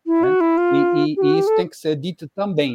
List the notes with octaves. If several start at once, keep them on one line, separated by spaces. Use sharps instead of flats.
E4
F#4
E4
F4
G4
F#4
G4
A4